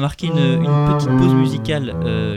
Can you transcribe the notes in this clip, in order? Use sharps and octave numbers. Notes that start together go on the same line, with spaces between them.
E3
D3
C3
A2
E2